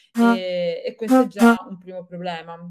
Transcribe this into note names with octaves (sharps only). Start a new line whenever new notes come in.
A#3
C4
A#3